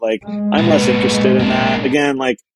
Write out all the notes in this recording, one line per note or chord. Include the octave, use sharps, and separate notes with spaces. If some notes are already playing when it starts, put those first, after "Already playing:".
G#3
A#2 B3
G#3
A#3 D4